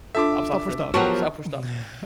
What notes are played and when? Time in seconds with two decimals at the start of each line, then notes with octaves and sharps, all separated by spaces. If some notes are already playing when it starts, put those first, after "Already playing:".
0.15 D4 F4 A4 E5 A5 D6
0.94 F3 F#3 B3 F#4 G4 A#4 A5 C#6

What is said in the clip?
Stap voor stap. Stap voor stap.